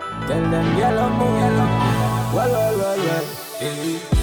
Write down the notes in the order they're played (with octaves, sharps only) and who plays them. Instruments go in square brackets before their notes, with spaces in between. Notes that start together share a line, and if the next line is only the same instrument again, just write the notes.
[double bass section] A1 A#2 E3 A3 C#4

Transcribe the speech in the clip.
Tell them yellow moon. Well, well, well, well.